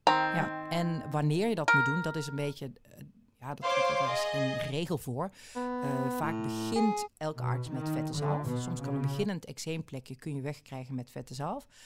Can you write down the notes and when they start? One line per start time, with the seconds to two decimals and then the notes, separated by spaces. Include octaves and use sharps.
0.07 D#3 C4 A#5
1.68 A#4
3.63 C5 C#5 F5 C6 D6
4.08 G#4 D#5
5.56 B3
6.22 A2
6.76 G#4
7.37 B2
7.69 D#3
8.15 D3
8.47 B2
8.78 C#3